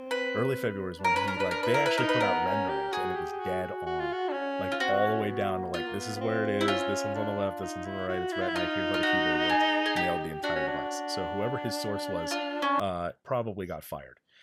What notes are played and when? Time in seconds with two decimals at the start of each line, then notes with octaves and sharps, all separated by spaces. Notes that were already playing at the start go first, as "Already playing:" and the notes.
Already playing: C4
0.11 B4
0.98 D4
1.04 C#4 A#4
1.16 B4
1.28 A#4
1.36 D4 B4
1.51 A#4
1.63 E4 B4
1.74 A#4
1.86 B4
1.98 D#4 A#4
2.09 B4
2.21 B3 A#4
2.45 C#4
2.69 G4
2.92 F#4 G#4
3.16 G4
3.32 G4
3.40 F#4
3.63 F#4
3.86 F#4
3.99 F4
4.12 F#4
4.28 D4
4.33 C#4
4.72 F4
4.80 C4 F#4
4.93 C4
5.04 C#4
5.22 C4
5.27 B3
5.50 A#3
5.74 B3 F4
5.87 A#3
5.99 B3
6.16 B3
6.21 C4
6.61 E4
6.68 C#4 F4
7.15 D4
7.62 D#4
7.85 E4
8.09 F#4
8.32 E4
8.41 F4
8.48 E4
8.56 D#4 F4
8.94 F4
9.03 F#4
9.49 G#4
9.86 G#4
9.96 G4
10.43 D4 F#4
10.55 C#4
10.68 D4
12.31 F4
12.62 C#4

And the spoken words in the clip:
Early February is when he like they actually put out renderings and it was dead on. Like all the way down to like this is where it is. This one's on the left. This one's on the right. It's Retina. Here's how the keyboard works. Nailed the entire device. So whoever his source was, uh, probably got fired.